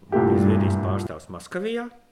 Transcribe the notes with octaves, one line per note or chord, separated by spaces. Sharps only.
C2 G2 A#2 A3 E4 G4